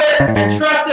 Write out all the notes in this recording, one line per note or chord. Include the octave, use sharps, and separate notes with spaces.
C#3
A2
G#2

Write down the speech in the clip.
it and trust